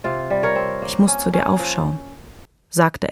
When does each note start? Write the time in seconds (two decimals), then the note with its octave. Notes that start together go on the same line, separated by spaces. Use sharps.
0.04 C3 F4
0.30 G3
0.43 A#4 C#5
0.55 C4
0.82 A#3
1.08 C#4
1.33 C#4
1.59 F3